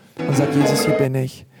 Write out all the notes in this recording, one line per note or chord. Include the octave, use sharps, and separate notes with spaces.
E3 B3 C#4
G#2 A3 C4 C#4
D#2 D3
G#3 A#3 B3 D4 G#4
B3 A4 D#6 C7
D#5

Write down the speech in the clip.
und sag, Jesus, hier bin ich.